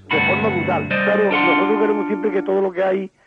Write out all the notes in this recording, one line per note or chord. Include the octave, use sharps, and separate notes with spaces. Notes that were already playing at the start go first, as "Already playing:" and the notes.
D2 G2 C3 D4 F#4 B5
G3 C5 D5 D#5
D4 F4 F#5 C6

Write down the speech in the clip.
De forma brutal. Claro, nosotros queremos siempre que todo lo que hay